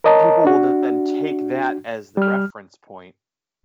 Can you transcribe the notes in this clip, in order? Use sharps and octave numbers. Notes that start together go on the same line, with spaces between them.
A#4 C#5 D#5 A5 A#5
D4 F#4
G3 F6